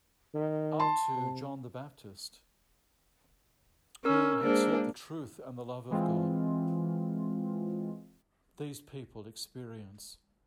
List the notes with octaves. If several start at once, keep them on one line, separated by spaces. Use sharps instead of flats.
D#3
A5 C6
C3
C#4 A#4 E6
G#3 A#3 D4 G#4 C5
E3 G#3 C4 F4